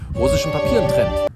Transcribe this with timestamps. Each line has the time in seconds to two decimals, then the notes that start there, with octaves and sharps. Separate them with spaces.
0.18 D4 G4 C#5
0.91 D5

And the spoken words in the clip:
russischen Papieren trennt.